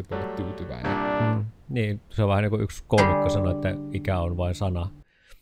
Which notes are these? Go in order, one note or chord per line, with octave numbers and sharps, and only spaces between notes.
F#3 G3 A3
C2 A#2 G3 D4
D3 G3 G4 G#4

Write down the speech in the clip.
että voi olla tyytyväinen. Hmm. Niin, se on vähän niin kuin yksi koomikko sanoi, että ikä on vain sana.